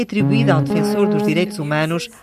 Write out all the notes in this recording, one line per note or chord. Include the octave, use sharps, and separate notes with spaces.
C#3
G#3